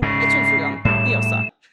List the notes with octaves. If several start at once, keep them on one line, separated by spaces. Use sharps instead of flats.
G#2 C#3 C7
A2 G3 E7